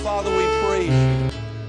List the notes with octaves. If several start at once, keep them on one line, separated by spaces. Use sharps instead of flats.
A4
C3